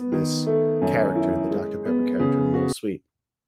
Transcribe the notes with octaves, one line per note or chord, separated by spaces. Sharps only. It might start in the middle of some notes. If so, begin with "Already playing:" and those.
Already playing: B3
D#3
A3
F#2
E4
G#3
B3
C#3
F#4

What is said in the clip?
to this character the dr pepper character in little sweet.